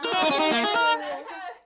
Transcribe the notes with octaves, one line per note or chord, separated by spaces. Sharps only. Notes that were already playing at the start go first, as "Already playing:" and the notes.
A#4
F#4
D#4
C#4
D#4
A#3
G#4
A#4